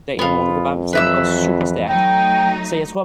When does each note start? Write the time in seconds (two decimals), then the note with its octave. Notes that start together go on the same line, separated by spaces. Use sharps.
0.19 F2 B3 F4
0.93 E3 F#3 B4 E5 E6
1.89 F#3 A3 D#4 G5